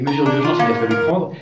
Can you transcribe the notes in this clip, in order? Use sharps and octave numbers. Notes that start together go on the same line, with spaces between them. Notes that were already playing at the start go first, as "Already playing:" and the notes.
A#5
D4
F4
A#3
A#4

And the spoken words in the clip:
mesures d'urgence qu'il a fallu prendre